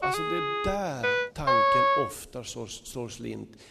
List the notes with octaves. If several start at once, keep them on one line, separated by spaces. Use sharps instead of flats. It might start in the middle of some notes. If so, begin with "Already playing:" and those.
F#4
G#4
B4
C#5